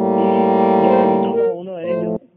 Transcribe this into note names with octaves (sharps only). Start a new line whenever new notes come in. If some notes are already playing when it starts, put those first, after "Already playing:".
Already playing: A2 G3 A#3
C5
A#4
A2 F3 A3 C5